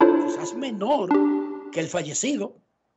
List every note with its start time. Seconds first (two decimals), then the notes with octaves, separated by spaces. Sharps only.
0.01 D4 E4 F4 A4 C5 C#5
1.11 D4 G4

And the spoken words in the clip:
quizás menor que el fallecido.